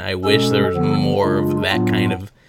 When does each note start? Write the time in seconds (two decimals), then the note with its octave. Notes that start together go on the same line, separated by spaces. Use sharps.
0.24 B2 G#3 C#4 A4
0.73 D3 F3 B3
1.22 C#3 G#3 D4 F4
1.70 A2 F#3 B3 D4 F4